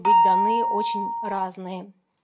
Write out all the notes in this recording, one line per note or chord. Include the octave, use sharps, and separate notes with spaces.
A#5